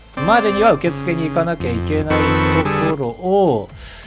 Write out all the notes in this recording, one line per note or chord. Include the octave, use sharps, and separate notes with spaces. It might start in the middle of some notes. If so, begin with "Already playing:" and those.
C4 D5
C#3
F2
F2 D#3 C4 A4 B4 C#6
D3 G3 G#4 A4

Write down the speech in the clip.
までには受付に行かなきゃいけないところを、